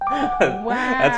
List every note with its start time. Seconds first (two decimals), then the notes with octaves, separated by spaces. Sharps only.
0.01 G5
0.07 D6
0.12 G5
0.18 G#5
0.23 F#5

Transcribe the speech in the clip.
Wow. that's